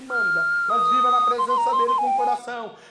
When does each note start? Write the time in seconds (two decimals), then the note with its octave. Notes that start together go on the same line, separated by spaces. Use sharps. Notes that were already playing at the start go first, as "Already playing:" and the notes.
0.10 F6
0.69 D#6
1.38 C6
1.49 C6
1.58 A#5
1.73 C6
1.88 C6
1.98 G#5
2.07 G5
2.18 G#5